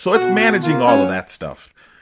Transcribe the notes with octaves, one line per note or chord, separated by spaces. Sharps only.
B2 F#4
B2 F#4
A#3 F4
F#3 C#4